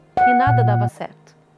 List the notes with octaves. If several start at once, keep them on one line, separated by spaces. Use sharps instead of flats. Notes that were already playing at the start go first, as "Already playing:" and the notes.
F#5
A#2